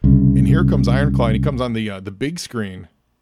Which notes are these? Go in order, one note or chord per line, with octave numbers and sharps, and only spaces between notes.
C2 C#3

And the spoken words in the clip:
And here comes Iron Klaw, and he comes on the uh, the big screen